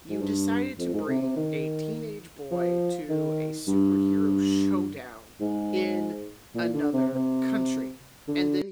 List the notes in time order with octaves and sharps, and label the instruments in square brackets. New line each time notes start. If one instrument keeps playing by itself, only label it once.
[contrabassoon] G#2
G2
F2
G#2
C3
C3
D#3
F3
D#3
G2
G#2
A#2
D3
C3
C3
D3